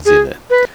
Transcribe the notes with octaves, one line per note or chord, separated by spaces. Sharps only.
G#4
B4